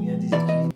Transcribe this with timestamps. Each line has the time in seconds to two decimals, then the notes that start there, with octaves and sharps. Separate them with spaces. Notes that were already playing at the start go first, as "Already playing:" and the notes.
Already playing: G#2 F3 G#3
0.32 E2 C#3 E3 D5
0.49 D#5